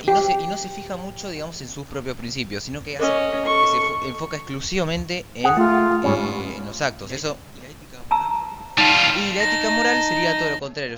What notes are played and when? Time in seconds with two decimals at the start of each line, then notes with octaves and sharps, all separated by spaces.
0.08 G4
2.98 C#4 D#5
3.46 A4 C#6
5.44 G#4 F#5
5.57 A3 F4
6.04 G#2 G3 C#4
8.11 A5 A#5 E6
8.78 G3 D#4 F4
9.40 D#4 A5 A#6